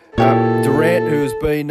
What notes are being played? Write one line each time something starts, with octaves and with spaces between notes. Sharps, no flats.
A#2 E4 G4 A4 C#5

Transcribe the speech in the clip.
Uh, Durant, who has been